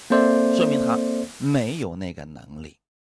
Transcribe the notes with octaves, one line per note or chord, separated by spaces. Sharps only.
A#3 C4 A4 C5 D5 E5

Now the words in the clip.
说明他没有那个能力。